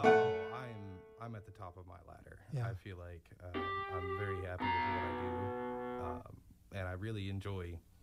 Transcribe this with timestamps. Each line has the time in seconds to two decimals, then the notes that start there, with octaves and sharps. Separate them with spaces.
0.04 A3 F#5
3.56 G4
4.60 B2 A#5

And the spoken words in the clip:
Oh, I'm I'm at the top of my ladder. Yeah. I feel like um, I'm very happy with what I do, um, and I really enjoy